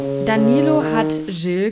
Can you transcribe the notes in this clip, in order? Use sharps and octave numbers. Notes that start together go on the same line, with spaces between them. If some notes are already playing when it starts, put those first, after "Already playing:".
Already playing: C#3
C#3
D#3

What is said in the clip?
Danilo hat Jill